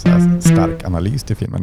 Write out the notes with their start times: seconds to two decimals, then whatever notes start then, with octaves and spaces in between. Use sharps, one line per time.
0.06 F3
0.45 E3